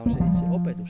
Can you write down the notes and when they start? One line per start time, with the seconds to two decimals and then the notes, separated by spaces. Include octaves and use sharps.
0.06 A#3
0.13 D3
0.20 F3
0.27 G3
0.35 F3